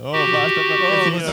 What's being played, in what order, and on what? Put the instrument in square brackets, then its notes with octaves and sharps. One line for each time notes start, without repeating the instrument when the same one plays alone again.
[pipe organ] F#4 G4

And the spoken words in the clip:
oh basta fare Oh, casino questo